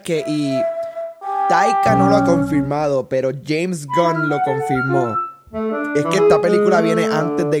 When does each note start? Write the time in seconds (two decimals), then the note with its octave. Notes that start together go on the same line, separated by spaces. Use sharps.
0.16 E5
1.23 G4 G#5
1.86 B1 C#4
3.89 B5
4.03 E4
4.15 F6
4.29 F#5
4.46 A4
4.59 F#5
4.75 F6
4.89 F4
5.03 E6
5.53 A3
5.71 D4
6.04 E3
6.16 G#4
6.40 G#3
6.75 A3
7.17 D3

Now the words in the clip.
que, y Taika no lo ha confirmado, pero James Gunn lo confirmó, es que esta película viene antes de